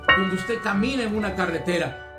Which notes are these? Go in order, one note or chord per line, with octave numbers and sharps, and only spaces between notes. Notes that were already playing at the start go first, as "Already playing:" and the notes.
C#6 E6 F#6 A#6 C#7 F7